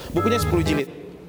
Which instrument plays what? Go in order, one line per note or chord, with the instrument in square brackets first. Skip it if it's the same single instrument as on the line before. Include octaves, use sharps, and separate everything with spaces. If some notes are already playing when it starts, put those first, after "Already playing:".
[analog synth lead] G2 [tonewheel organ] G#4 [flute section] D5 E6
[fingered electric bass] D#2 [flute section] A4
[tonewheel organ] E3 G#3 G4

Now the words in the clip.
Bukunya 10 jilid.